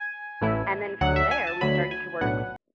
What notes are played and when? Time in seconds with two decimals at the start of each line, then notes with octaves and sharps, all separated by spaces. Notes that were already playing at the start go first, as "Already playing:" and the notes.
Already playing: G#5
0.41 A1 A2 E3 A3 E4
1.01 D2 D3 F#3 F#5
1.16 E5
1.31 G#5
1.47 A5
1.61 D2 D3 F#3 B5
1.91 G#5
2.21 B1 A2 F#3 B3 D4 F#5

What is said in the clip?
And then from there, we started to work